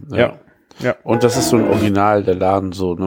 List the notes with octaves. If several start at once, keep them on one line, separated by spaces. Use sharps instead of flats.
A4 B4 G#5
E2 D#4 E5 F5
F3 G#3 C4 D4 C5
F2 A2 E5 D#7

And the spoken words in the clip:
Ja. Ja. Und das ist so ein Original der Laden so, ne?